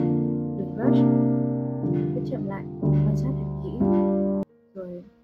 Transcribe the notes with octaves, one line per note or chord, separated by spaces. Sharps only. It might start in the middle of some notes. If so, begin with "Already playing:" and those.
Already playing: F2 D3 A#3 D4 F4
C3 A#3 D4
F2 D3 G3 D4 F4
D2 D3 G3 D4
G2 G3 D4 F4